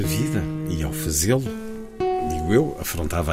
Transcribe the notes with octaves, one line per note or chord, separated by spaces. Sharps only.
D#3
A3
F#4